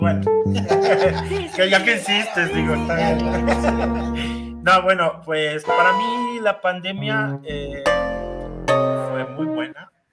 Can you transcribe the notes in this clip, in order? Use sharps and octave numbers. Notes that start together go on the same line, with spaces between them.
G2
A4
G2
G4
E2
D#2 A#3
C#2 A#3
A4 B4 F5 B5
C#3
G#1
F1 F3 D5
C3 A4 C#5 D#5
D#4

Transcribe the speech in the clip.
bueno. que ya que insistes, digo, está bien. No, bueno, pues para mí la pandemia eh, fue muy buena